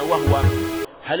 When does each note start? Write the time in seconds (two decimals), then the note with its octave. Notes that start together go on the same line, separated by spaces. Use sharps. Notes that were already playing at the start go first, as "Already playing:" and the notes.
Already playing: E4 G#4
0.27 F#2
0.43 F#2